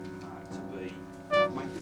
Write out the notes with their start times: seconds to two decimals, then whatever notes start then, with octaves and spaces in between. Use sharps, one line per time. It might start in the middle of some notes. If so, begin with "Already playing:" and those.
Already playing: A1 G2 F#3
0.51 A1 G2 F#3
1.32 A1 G2 F#3 D5